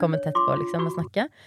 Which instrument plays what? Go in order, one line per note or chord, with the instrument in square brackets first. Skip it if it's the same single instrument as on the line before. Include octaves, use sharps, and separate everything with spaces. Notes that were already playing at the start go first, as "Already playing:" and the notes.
Already playing: [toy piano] D4
C#5
F4 C6 D6
F4
F#4 B5 C#6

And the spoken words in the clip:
komme tett på liksom, og snakke.